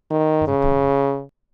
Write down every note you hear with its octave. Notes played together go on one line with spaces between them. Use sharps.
D#3
C#3